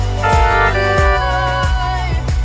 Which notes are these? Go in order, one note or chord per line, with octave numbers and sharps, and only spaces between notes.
A4 A#4 D#5 F5 A5
G4 D5
C#5